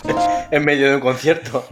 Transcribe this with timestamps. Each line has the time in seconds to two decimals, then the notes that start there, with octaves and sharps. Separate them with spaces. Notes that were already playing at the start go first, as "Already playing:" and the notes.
0.05 D#4
0.09 C4
0.13 E4
0.17 F5